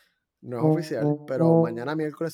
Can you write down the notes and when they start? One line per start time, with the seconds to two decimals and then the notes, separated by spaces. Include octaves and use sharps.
0.62 D#3
1.00 D3
1.39 E3